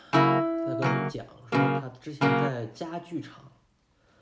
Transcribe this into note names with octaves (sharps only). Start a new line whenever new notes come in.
C#3 F#3 A#3 E4
C#3 F#3 A#3
C#3 F#3 A#3
C#3 F#3 A#3